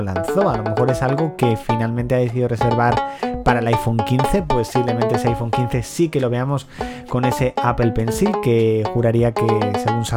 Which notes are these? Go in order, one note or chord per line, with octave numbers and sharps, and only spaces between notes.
E3
D3
E3
F#3
E3
D3
E3
E3
F#3
C#4
D4
C#4
D4
D4
C#4
B3
B3
D4
C#4
D4
C#4
D4
C#4
B3
A3
B3
C#4
C#4
B3
C#4
D4
C#4
B3
A3
F#3
G#3
F#3
G#3
G#3
B3
B3
C#4